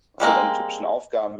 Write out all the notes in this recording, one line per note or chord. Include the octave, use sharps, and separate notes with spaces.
G3 G#3 A#3 C4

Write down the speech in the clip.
Was sind deine typischen Aufgaben?